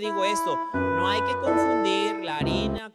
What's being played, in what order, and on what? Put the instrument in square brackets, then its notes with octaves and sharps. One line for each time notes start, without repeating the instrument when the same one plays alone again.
[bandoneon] E4
[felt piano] F#2 [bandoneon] B4
[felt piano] E4 D5 [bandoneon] A4
[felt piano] C#2 [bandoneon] C3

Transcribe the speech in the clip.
digo esto, no hay que confundir la harina